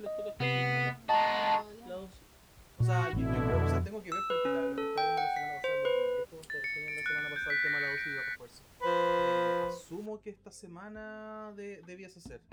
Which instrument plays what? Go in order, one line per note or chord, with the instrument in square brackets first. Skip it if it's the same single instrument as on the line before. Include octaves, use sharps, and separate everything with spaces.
[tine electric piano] D#5
[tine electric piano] C3 B4 C7 [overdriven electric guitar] B3
[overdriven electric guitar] G#3 F#4 [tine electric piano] D#5 A#5 [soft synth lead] A5
[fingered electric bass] A#2 [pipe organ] F#4
[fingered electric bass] A1 C4 [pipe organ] B2 D3 E4
[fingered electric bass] F2
[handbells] E6
B4
C#4
A4
G5
F#5
B6
C5
B4
[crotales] A6
C#7
D7
F#6
C#7
G6
B6
A#6
C#7
D7
[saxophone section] F3 B4 C5